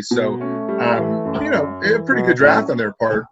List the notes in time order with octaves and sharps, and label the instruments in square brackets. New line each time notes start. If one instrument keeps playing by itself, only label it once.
[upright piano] B2
[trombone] A3 [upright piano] C#4
[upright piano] G3
E3
F#2
F#2
E3
[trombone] B2 [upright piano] F#3
[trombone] A2 [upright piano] C#4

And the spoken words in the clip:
So um, you know a pretty good draft on their part.